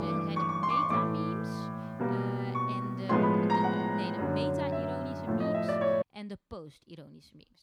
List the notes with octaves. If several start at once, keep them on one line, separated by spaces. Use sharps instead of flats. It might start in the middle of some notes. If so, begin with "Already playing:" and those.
Already playing: G2 E3 A3 D6
C#6
C#6
C6
D6
C#6
A2 E3 A3 D6
B2 G3 A#3
C#6
A2 F3 G#3 B3 C6
B5
A#5
F#5
F#2 D3 F#3
E5
A2 F3 A3
D#5
E5
D5
C#5